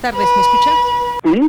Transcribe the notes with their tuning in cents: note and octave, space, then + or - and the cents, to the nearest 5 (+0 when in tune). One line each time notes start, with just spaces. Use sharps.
B4 -25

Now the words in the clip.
tardes. ¿Me escucha? Sí,